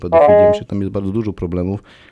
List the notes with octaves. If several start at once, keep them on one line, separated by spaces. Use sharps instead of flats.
E3
D3
G#3